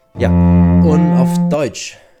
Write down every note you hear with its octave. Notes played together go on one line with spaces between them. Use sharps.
F2
F3